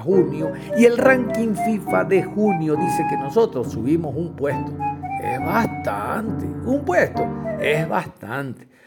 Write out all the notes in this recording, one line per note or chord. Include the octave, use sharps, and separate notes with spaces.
D2 C3 D#3 G3 A#4
C#5
D5
D2 C3 D#3 G3 D#5
E5
F5
D2 C3 D#3 G3 F#5
F#5
G5
D2 C3 D#3 G3 G#5
F#1 F2 D3
F#1 F2 D3 A5
G#5
F#5
G5
G#5
G5
F#1 F2 D3 F#5
F#1 F2 D3
D#2 D3 G3 A#3 F5
E5
D#5
D5
D#5
E5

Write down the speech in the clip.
junio, y el ranking FIFA de junio dice que nosotros subimos un puesto. Es bastante, un puesto, es bastante.